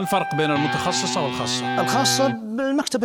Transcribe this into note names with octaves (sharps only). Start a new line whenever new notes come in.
G5
B2
G5